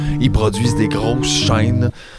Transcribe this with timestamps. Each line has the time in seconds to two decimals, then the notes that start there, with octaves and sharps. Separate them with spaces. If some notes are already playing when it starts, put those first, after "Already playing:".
Already playing: D3 A#4
0.26 G2
0.54 A4
0.64 D3 A#4
0.84 A4
1.03 D3 F#4
1.22 F#4
1.42 G2 D#4